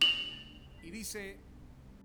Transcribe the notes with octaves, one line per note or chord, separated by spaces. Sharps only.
F7 F#7